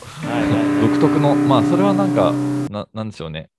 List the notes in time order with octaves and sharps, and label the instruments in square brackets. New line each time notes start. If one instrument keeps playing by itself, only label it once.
[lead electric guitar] C3 D4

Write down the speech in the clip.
はいはいはいはい。独特の、まあ、それはなんか、ななんでしょうね。